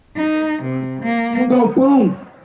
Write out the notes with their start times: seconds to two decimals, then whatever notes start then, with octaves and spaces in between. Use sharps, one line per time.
0.17 D#4
0.62 C3
1.03 A#3